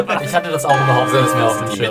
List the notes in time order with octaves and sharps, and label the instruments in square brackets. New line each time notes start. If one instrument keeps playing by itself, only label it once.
[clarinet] D5
[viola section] D#4 C5 G5 [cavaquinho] G4 G#5 [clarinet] D#5